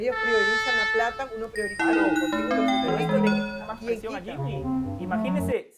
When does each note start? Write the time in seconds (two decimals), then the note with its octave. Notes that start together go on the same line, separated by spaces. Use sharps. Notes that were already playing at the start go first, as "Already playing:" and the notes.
0.12 A4
1.56 A#6
1.79 E4
1.93 D#4
2.16 F#6
2.32 A3
2.51 C4
2.68 G5
2.88 E3
3.09 G#3
3.27 C#5
4.38 C#3
4.50 D#2
4.64 C4
4.85 G2
5.00 F#3
5.12 A3
5.27 F#3
5.39 F#2